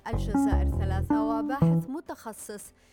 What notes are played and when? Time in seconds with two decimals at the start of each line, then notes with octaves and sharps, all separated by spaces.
0.13 F#1
0.34 C#4
0.52 C#2
0.72 E1
1.10 D4
1.62 E3